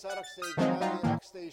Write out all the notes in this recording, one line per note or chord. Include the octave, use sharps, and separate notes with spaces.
F#5
A6
D#6 F6 G6 B6
D#3 F3 F#3 G#3 C4 D#4
F#3 G3 D#4 F4
A2 D#3 E3 A#3